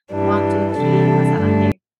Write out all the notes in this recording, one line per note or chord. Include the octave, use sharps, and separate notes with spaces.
G2 E3 G3 D4
C3 E3 G3 D4 A4
G2 D3 A3 D4